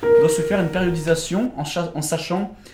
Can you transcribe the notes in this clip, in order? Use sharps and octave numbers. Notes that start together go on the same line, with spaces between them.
A#4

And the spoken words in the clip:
doit se faire une périodisation en, cha- en sachant